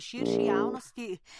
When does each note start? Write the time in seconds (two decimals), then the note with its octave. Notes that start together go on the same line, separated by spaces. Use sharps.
0.18 A#1